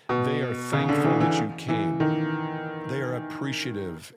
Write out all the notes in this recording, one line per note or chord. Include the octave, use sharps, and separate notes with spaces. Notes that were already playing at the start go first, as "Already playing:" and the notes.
B2
C#3
D3
E3
E3
E3
D#3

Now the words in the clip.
they are thankful that you came. They are appreciative